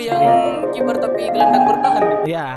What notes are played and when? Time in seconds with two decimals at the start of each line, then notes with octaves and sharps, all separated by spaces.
0.12 F4 F5
0.28 C4 D#5
0.46 F4 D5
0.63 G#4 C5
0.80 B3 C5
0.97 F4 D5
1.15 G#4 D#5
1.28 F5
1.33 B3
1.40 G#5
1.50 B3 G5
1.66 G#4 G#5
1.84 D4 G5
2.02 G#4 D#5